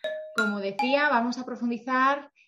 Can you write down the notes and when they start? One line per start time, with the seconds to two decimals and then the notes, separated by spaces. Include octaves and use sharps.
0.04 D#5
0.38 F6
0.79 G#5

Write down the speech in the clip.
como decía, vamos a profundizar